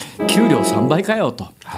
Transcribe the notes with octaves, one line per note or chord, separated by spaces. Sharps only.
F#2 F3 F#3 G#3 D#4 E4 G#4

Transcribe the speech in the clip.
給料3倍かよと、は